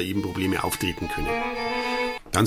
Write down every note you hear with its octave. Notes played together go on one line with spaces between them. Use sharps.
A#4
A4
G#4
A#3
B3
A#3 A4
B3
B3
B3